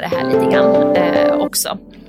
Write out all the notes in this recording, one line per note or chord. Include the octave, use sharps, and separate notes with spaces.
C5
C3
A4
G3
D5
D4 D5
C5
D4
D5
D4